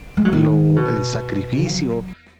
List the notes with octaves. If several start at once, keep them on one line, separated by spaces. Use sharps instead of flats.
G#3
F#3
D#3
B2
F#3